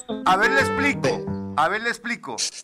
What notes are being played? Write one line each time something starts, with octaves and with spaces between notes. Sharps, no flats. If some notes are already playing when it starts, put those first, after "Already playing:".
C4
D#4
G3 A4
G2
G2
D#3
G3
G2